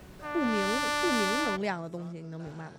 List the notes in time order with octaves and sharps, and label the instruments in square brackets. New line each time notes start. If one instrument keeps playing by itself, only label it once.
[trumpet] D4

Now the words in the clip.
不明不明能量的东西，你能明白吗？